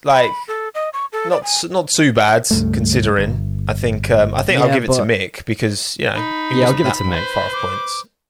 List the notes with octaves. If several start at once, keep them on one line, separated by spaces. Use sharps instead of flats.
B5
A4
D#5
C#6
A4
D5
G#5
C#2 G2 A3
G1
D#4 B5
B4 C5
D6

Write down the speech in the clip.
like not not too bad considering. I think um, I think I'll give it to Mick because you know he Yeah, I'll wasn't give it to Mick. Far off points.